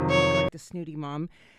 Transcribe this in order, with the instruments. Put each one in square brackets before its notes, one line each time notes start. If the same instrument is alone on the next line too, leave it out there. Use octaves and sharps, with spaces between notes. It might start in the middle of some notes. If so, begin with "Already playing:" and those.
Already playing: [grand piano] F2 C3 D#3 F#3
[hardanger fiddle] C#5